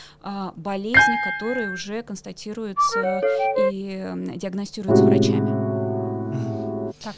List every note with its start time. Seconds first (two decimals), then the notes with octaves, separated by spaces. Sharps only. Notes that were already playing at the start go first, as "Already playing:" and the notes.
0.94 G#5 G6 C7
2.77 D6
2.90 A#4
3.03 C#5 F#5
3.22 A4 C#5 F5
3.38 G5
3.54 C5
4.88 A2 C3 G#3 C#4 F#4